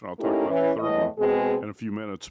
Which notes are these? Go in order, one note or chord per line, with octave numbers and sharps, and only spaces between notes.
A3 A#3 C#4 D#4 E4 G4
E3 C#4
E2 A2 D#5
B2 G#3 C4 G#4